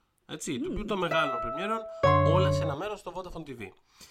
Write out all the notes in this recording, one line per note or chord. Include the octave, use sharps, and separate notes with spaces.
E5
F#2 D3 C#5 C6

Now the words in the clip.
Έτσι, των πιο των μεγάλων πρεμιέρων, όλα σε ένα μέρος στο Vodafone TV.